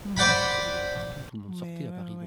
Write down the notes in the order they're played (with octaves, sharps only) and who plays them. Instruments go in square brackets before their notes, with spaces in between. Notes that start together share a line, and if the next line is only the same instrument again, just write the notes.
[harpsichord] C5 D5 F#5 G5 B5